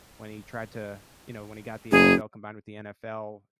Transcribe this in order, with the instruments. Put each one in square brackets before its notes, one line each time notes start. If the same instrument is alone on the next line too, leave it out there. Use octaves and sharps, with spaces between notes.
[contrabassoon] F#1 [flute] G#4